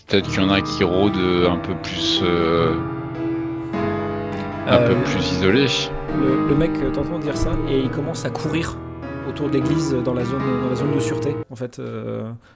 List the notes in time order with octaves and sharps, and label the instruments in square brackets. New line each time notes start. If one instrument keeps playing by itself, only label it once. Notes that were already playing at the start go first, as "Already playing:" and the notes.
[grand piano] E1 D#2 D#3 G3 D#4
G3 G4
G#3 G#4
G4
E4
G3 G4
G#1 G2 E3
E3 E4
G3 G4
G3 G4
E1 E2 C#3 E3 G3
E3 E4
G1 G2 E3 G#3 G#4
G3 G4
E3 E4
C#3 C#4
G1 G2 C#3 G3 C#4
A#3
B3
A#3
G3 G4
G#1 G#2 D#3 G3 D#4
G4
G#3 G#4
G3 G4
A#1 G#2 D#3 E3 G3 E4
D#3 D#4
C#3 C#4
B3
B3
A#3
E2 B2 G3 B3
C#3 C#4
E3 E4
D#3 D#4
D#2 C#3 E3 G3 E4
G3 G4
G#3 G#4
A#3 A#4
A#1 G#2 E3 A#3 A#4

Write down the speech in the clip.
Peut-être qu'il y en a qui rôdent euh, un peu plus, euh, un Euh, peu plus isolés. le, le mec euh, t'entend dire ça et il commence à courir autour de l'église euh, dans la zone dans la zone de sûreté en fait euh,